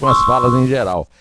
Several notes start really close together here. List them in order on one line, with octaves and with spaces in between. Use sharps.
C6 C#6 E6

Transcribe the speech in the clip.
com as falas em geral.